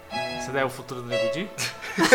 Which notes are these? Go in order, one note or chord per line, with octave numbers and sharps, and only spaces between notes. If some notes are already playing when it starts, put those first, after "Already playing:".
B2 E5 G#5
C#5 E5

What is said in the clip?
Isso daí é o futuro do Nego Di?